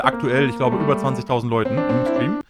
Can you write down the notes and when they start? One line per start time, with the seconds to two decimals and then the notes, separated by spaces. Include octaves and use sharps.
0.03 C4
0.12 A#3
0.37 A#3
0.64 A3
0.72 G3
0.80 A3
1.65 C4
1.77 D4
1.89 C4
2.06 E4
2.16 D4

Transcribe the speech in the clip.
aktuell, ich glaube, über 20.000 Leuten im Stream,